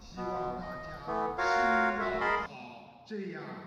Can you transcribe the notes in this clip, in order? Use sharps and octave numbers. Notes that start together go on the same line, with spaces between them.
B2 B3
D#5
E3 A3 B3
F4 F#4 A#4 C#5 F5
F#2 F#4 E5
G#4 A#4 D#5 A5 B5 C6